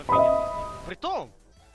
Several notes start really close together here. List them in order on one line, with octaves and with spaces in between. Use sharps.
B5 D#6 D#5 E5